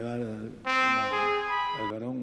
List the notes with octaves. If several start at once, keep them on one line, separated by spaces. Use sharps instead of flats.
C4
G#4
B5